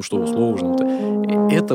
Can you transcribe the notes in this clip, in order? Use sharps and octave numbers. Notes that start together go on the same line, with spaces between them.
A#3
C4
G#3
G#3